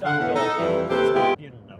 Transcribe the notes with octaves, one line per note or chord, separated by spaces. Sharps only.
D3 F5 F#5
E2 A2 E3
D#4 A4
F2 E3 G3
D#2 C3 G4 A4 B4 C5
G#3 B3 E4 F4 G4 G#4